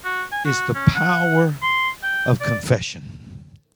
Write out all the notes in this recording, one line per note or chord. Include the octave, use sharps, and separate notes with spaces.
F#4
G#5
F#4
C#4
F#5
C6
G5
D5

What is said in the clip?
is the power of confession,